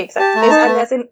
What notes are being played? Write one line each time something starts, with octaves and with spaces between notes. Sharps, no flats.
G4 A5
A3
A#5
D#4 A5
A3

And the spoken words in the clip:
exacto. Es, le hacen